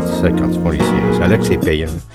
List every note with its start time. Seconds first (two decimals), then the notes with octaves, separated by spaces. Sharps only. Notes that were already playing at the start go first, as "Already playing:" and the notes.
Already playing: F2 F3 A#3 F4
0.11 D#4
0.34 F4
0.57 F4
0.79 A#2 F#3 B3 F#4 A#4
1.03 G#4 B4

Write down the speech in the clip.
ils, quand ils font les séries. Ça a l'air que c'est payant.